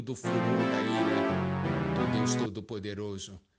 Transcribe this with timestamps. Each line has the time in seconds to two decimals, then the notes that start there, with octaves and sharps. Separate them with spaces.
0.23 A#2 F3 A3 C4
0.58 G3 C4 E4 A4
0.93 F3 A3 C#4 E4 G4
1.28 F#2 C#3 F#3
1.63 D#2 C#3 E3 G3
1.97 B2 G#3 B3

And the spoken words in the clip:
do furor da ira do Deus Todo-Poderoso.